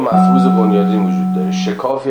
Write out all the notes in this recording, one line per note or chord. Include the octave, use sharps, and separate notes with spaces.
F#3 F#5 E6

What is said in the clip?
مفروض بنیادین وجود داره. شکافی